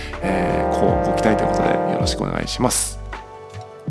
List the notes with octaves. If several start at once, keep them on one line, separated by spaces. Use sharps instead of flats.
D#3 F3 G3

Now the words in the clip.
えー、こうご期待ということでよろしくお願いします。